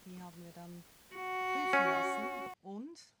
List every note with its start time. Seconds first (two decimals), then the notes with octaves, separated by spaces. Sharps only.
1.15 F#4
1.73 C#4